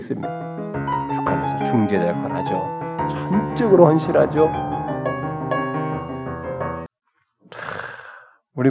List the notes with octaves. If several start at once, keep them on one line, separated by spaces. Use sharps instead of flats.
E3 F5
E3
G#3
C#2
B5
C#3 A#5
C#3 A5
C#2 A5
C#2 G#5
G#3 G5
G#3
G#3 G#5
C#3
C#3 A#5
A5
E3 G#5
A5
E3
E3
D2 A#5
D2
D2 A#5
D#3
C3
D#3
E1
D2
E1 G#5
D2 G5
D#3 G#5
C3 D5
E1 C#5
D#3
C3
C#5
C3
D#3
E2
C3
E2
F1 C5
E2 C#5